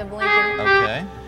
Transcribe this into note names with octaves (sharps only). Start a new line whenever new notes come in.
G4
G#4
G4